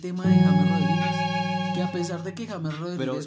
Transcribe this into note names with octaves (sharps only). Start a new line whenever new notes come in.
G#2 E3 F#3 C#5 G#5